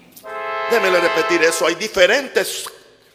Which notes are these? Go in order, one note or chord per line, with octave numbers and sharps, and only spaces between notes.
G#4 A4 C5 E5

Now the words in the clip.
Démele repetir eso. Hay diferentes